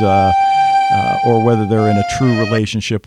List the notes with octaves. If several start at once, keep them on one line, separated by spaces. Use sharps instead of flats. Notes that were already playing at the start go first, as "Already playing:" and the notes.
Already playing: G5
F5
D#5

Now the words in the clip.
Uh, uh, or whether they're in a true relationship.